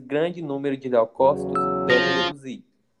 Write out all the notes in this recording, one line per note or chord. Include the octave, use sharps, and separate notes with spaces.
E2 C#3 F#3
E6
F3 A#6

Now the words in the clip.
grande número de leucócitos deve reduzir.